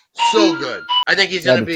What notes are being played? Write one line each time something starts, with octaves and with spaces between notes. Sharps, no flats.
A#5
E4
F6
B5